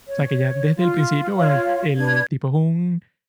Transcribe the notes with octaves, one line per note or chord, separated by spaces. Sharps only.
C#5
F4
F4 C#5 F5
D4 B4 G#6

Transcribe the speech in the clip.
O sea, que ya desde el principio, bueno, el, el tipo es un